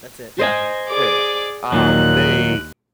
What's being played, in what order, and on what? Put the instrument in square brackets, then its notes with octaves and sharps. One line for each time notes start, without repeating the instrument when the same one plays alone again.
[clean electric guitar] C5 D#5 G#5
[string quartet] G#4 D5 D6
[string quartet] D#2 F#6 [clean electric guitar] A#2 D#3 F#3